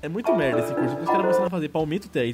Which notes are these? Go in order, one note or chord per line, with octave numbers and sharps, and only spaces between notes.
F4 G#4 E5 A5 C#6
D4 A4 D5 E6
D4 D#4 F4 B4
F4 D#5 F#5 A#5 B5 D6
F#4 A4 C5